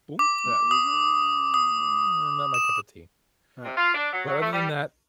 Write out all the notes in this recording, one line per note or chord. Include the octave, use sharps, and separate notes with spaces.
D6
D#6
D#6
E7
C3
F4
D4
F#3
F#3
A3
G3